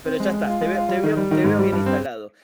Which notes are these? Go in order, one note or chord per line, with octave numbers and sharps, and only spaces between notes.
C4
G#3
G#3
F4
G#3
F4
G3
D#3
G3
D#3
G#2
G3
G2
C4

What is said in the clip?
Pero, ya estás, te veo, te veo, bien instalado.